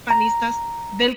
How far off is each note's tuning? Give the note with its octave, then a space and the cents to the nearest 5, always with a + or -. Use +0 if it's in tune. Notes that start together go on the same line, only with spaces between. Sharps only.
A#5 +0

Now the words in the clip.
panistas del